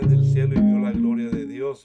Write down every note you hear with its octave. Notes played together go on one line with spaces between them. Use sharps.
A1 C#3
G#3 C4
A#3
C#4